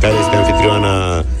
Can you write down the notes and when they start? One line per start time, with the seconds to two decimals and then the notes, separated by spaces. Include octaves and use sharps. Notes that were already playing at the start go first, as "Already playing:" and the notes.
0.11 B3 E4 B4 A#5